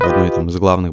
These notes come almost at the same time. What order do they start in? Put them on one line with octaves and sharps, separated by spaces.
B4 D#5 F4 G4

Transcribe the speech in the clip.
в одной там из главных